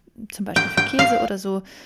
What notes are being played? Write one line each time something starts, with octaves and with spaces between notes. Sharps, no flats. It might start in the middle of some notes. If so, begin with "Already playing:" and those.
G5
G5
F5